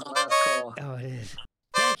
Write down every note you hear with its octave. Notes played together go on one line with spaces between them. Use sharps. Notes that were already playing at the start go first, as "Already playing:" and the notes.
C5 D5
C#5 D#5
C5 D5